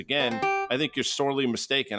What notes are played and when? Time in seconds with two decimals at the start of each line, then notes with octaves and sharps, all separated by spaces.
0.20 B3
0.31 C4
0.42 G4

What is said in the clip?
again, I think you're sorely mistaken.